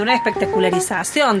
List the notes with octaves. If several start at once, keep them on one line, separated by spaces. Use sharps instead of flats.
A#5
G4
A4
F#4